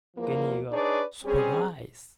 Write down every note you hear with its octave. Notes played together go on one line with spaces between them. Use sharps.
E2 F3 A#3
D4 D#4 G#4 B4 C#5 D5
G3 C4 C#4 G#4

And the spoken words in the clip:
给你一个 surprise，